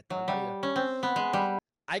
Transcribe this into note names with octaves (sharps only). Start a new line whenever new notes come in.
F#3
G3
C#4
C4
B3
G#3
G3